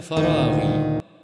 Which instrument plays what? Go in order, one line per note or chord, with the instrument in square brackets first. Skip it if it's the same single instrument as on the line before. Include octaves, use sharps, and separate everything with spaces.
[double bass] D2 A#2 [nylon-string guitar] D#3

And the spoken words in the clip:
فراغي